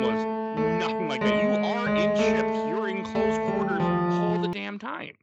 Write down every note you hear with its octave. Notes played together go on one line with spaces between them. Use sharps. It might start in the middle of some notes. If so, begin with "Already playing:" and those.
Already playing: A3
A3
G#3
G#3
A3
A3
G3
F3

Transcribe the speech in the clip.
was nothing like that. You are in ships, you're in close quarters all the damn time.